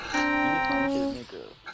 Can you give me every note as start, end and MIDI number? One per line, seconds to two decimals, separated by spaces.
0.13 0.86 60
0.13 0.53 62
0.13 0.86 79
0.13 0.86 82
0.70 1.10 61